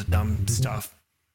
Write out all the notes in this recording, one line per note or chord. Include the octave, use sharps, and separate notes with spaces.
F2
G2
A#2
C3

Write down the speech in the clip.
of dumb stuff.